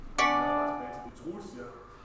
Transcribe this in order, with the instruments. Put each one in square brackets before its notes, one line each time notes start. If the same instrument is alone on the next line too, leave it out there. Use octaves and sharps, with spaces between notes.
[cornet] D4 [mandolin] D5 [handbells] F#5 G#5 [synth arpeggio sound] C#6 D6 B6